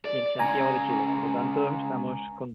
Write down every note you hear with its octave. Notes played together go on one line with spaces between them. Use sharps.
D5
C#2 C#4 G#5 A#5